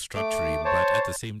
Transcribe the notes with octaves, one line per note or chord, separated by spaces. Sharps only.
A3 D6
C5 C#5 A5